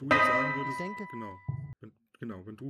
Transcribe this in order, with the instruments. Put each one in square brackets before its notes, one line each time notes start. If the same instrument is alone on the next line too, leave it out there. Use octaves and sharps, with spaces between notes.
[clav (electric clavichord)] C4 [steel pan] D#5 [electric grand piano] B5 B6